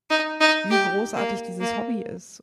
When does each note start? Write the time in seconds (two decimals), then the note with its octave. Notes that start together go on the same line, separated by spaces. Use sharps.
0.10 D#4
0.40 D#4
0.71 G4
1.16 A#3
1.61 A#3